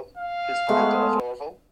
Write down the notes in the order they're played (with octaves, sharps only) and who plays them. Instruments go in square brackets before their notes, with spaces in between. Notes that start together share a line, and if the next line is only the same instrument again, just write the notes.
[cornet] F5
[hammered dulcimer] G#3 A3 B3